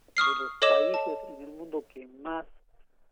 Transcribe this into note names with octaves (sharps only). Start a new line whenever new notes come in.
C#6 D#6 F6 C7
A4 C#5 D#5 D6 E7
A5